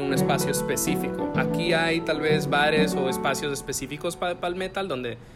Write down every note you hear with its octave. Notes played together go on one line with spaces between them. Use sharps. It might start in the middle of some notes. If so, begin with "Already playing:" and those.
Already playing: F#4
E3
D3 F#3
A3
B4
A3
E4
F#3 B3 F#4
B4
D4
E3 A3 B3
D4
F#3
E4
A4
B3
D3 F#3 F#4
E3
A3
F#3 B3 D4
F#4
A3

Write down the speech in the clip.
un espacio específico. Aquí hay tal vez bares o espacios específicos para el metal donde,